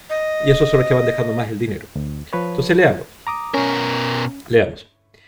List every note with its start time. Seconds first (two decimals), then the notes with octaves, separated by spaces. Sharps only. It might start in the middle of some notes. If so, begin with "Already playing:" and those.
0.10 D#5
1.96 D2
2.33 F3 B4 C#5
3.27 A#5 D6 D#6
3.54 B2 C#4 A#4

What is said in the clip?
Y esos son los que van dejando más el dinero. Entonces leamos. Leamos.